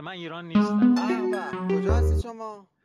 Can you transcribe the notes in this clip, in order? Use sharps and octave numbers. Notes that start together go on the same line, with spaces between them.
G#3
B3
A5
F#4
G#6
F#3
G4
D#2